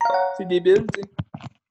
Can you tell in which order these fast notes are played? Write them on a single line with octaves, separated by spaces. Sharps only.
A#5 F5 C#5 F#5